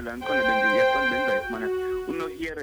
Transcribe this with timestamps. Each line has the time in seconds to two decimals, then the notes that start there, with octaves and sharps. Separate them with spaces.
0.24 C5 G5
1.44 F#4